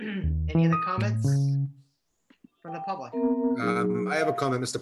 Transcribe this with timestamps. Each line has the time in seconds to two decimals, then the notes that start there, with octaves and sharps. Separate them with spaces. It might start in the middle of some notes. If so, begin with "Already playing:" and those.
0.24 D#2
0.55 E3
0.73 D#6
0.98 A2
1.24 C#3
2.68 G5
3.12 B3 C4 A#4 E5 A#5
3.62 F#3 D#4 G#4
4.16 F5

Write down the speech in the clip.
Any other comments from the public? Um, I have a comment, Mr.